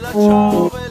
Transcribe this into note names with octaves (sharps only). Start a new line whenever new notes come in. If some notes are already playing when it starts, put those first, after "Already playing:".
G#3
F3 G#3